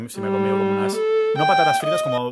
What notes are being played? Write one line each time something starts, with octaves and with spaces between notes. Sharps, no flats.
G3
A4
G5
D#5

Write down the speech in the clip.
si me he comido como unas, no patatas fritas, como